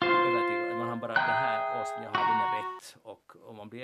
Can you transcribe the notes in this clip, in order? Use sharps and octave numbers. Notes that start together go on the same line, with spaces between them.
F4 C5
G#4 E5 G5 A#5 F#6
F#4 A#5